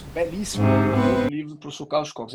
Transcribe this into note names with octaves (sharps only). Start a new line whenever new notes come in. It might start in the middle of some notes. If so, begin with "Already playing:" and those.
G#2 C3
B3 C4 B4